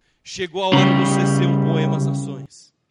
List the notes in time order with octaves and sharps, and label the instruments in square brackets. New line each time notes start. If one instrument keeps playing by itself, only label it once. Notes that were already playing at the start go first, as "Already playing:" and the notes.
[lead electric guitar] C#3 G3